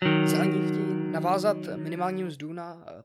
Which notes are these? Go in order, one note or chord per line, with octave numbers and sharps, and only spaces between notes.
D#3 F#3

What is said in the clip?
Zelení chtějí navázat minimální mzdu na